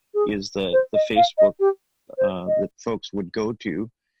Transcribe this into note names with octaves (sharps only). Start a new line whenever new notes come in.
G#4
C5
D#5
F5
D#5
G4
C5
D#5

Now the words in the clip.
is the the Facebook uh, that folks would go to,